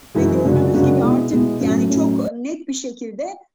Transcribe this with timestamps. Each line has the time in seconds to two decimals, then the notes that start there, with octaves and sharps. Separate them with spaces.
0.15 F#2 E3 G#3
0.44 F#2 C#3 G#3 D4 F#4
0.73 F#2 C#3 G#3 D4 F#4
1.02 B2 G#3 B3 E4
1.31 B2 G#3 B3 E4
1.60 A2 F#3 A3 C#4
1.88 A2 F#3 A3 C#4